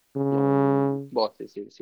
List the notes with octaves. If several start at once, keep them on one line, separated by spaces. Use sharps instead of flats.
C#3